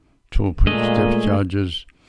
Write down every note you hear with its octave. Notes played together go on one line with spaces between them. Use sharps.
A#2 G#3 A3 D#5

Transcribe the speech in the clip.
Torpex depth charges